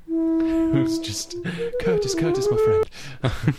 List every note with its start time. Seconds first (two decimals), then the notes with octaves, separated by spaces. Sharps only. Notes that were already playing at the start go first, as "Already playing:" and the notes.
0.08 E4
1.31 F4
1.58 A#4
1.72 B4
1.83 A#4
1.93 G#4
2.04 G4
2.14 E4
2.24 F4
2.34 G4
2.44 G#4
2.55 A4